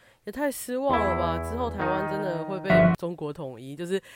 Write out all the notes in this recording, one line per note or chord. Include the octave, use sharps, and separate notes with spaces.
E2 E4
D#3 D#4
G1 F3 F#4 E5